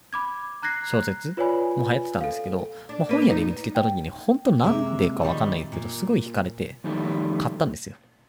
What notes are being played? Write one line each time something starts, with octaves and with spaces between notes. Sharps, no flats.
B5 D6 G#6
A#5 F#6 G#6 A#6 C7
F4 B4 C#5 D5 G#5 B5
A4 F5
D4
A#3 B4
D#4
G5
C3 G#3 A#3 E5
A#2 D#3 G3
A#2
F2 D#3 F#3 G3 A3 E4